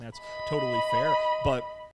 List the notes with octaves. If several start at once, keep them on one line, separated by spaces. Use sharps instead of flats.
D#5 B5